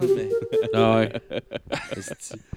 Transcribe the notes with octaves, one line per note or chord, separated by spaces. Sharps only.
F#4
G4
A#4
A4
G4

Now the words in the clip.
là, mais... Ah ouais. Esti.